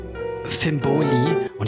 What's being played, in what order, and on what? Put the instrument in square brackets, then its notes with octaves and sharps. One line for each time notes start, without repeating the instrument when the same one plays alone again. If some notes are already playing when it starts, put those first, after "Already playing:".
Already playing: [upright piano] A2 F3
[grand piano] A#4
[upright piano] B2 F#3 A3 [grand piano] A#4
[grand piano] A4
G4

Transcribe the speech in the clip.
Fimboli und